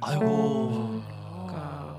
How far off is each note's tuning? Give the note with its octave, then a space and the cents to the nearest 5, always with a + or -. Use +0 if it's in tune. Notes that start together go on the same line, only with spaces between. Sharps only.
A3 +5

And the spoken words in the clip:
아이고. 그러니까